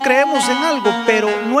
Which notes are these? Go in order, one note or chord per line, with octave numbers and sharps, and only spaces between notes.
C#4
C#4
B3
A#3
A#3
G#3